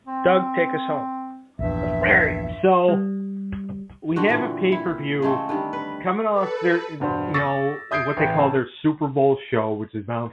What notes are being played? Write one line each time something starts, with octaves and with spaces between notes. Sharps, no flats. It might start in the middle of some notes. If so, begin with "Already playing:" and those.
C4
A#1 E2 G2 E5
G3
D3 C4 F#4
A#2 D3 E3
E4
C#3 G#3 A3 C4
D3 D#3 G3
B4
A4 B4
E1 G2 F#4 C5
C#6 D6 E6 A6 A#6
E5 D#6 G6 G#6 C7 D7
A1 G5
C#4 A4